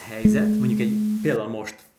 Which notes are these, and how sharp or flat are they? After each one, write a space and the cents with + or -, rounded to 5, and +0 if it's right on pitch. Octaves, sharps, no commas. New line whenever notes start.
G#3 +40